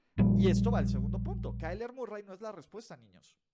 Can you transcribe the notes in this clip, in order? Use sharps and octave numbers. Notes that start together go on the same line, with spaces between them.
A#1 A#2 F3 G3